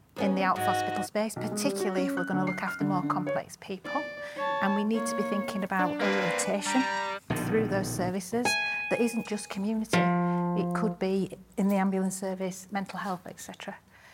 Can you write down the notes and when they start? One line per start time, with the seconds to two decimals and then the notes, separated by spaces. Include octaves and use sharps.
0.16 D#2 B3 C#4
0.56 G#2 F#4 D#5
1.36 B1
1.52 G#3
1.64 G3
1.80 F#4
1.97 C#4
2.17 F#6
2.33 D2
2.47 C7
2.68 F6
2.80 D3
3.03 D3
3.27 C#5
3.86 D5
4.37 C#5 A5
4.93 A#3 C#5
5.79 D4 D5
6.00 A#3 C4 B4
6.66 G3 A#5
7.30 A#1 B2 D3 D#3
8.45 G#5
9.93 F3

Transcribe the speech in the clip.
in the out hospital space, particularly if we're going to look after more complex people. And we need to be thinking about a rotation through those services that isn't just community. It could be in the ambulance service, mental health, etc.